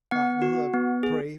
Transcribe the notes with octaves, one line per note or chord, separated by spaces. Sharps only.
B3 F#5
F#4
B3
G#4